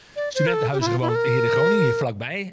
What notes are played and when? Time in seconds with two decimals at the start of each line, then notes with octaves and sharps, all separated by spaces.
0.16 D5
0.35 C5
0.47 A#4
0.53 A4
0.72 G4
0.80 E4
0.87 F4
1.01 E4
1.09 A4
1.15 A#4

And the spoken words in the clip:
studentenhuizen gewoond hier in Groningen, hier vlakbij.